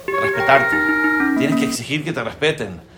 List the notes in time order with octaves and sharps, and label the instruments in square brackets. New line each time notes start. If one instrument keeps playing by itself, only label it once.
[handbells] G4
[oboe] C#5
[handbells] G4
[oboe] A#4
[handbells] G5
G4
D#4
D#4
D#4
C#4
A#3
A#3